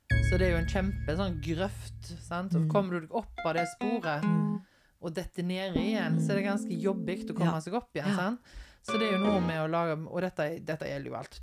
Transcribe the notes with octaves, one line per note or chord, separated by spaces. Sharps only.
G1 C#2 A2 G#6 C#7
F5
F5
B3
C5
G#3
A3 C4
F#3 A3 D6
F2 A#3 B3 D#4 G#4